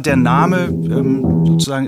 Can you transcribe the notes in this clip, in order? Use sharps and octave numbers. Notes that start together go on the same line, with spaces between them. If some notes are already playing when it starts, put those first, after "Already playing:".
E2
C3 G#3
E2
C3 G#3
E2